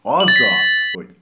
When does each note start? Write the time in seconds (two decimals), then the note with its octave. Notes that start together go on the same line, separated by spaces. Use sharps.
0.20 F#7
0.28 A6
0.36 B6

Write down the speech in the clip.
azzal, hogy